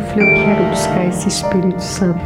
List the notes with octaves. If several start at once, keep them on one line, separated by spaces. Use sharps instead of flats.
A#2 D3 D#3 G3 A3 D7